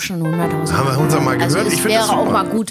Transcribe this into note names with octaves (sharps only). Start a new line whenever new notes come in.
C5
A4
G2 D3 F3 G4
G2 D3 F3 F4
F2 C3 F3
F2 C3 F3 D4
C4